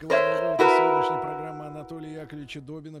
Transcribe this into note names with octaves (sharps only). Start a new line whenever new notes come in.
A#4 C5 C#5 E5
E4 F#4 A#4 B4